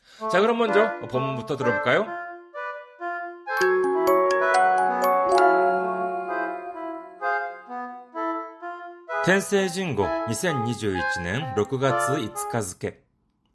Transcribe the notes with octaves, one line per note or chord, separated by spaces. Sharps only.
A3
D4 F4 B4
A3
D4 A4 C5
F4
B4 D5
F4
A4 C5 G#5
E4
B4 E5
B3
E4 A4
A3
E4 G#4 C5
E4
G#4 C5 F5
B3
E4 A4
F4
G#4 B4 E5
C4
E4 A4 E5 G#5
G#4
C5 G#5
C4
F4 A4 D5
G#4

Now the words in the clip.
자, 그럼 먼저 본문부터 들어볼까요? 天聖人語2021年6月5日付。